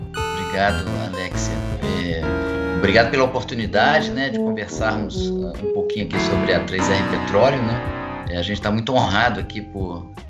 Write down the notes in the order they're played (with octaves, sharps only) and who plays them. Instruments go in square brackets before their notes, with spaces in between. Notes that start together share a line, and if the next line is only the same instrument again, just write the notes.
[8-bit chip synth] A4 D#6 F#6
E2 F6 G6
A2
C5
G#1 A2
D2 G#3
[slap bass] A#1 D#2 G3 [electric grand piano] F3 E4 [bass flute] C#4 [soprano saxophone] A#4
[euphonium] A3
A3
D#2
F#3
G#4
[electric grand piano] G1 F#3 A3 E4 C7
F#2 B2 D4 D#4 A#5 B5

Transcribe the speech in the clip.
Obrigado, Alexia. É, obrigado pela oportunidade né, de conversarmos uh, um pouquinho aqui sobre a 3R Petróleo. Né? É, a gente está muito honrado aqui por,